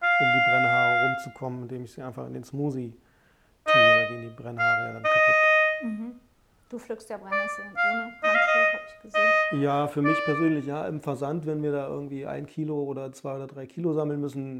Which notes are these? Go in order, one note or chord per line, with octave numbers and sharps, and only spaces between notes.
F5
D#5
F5
D#5
D5
F5
D#5
F5
D#5
D#5
D5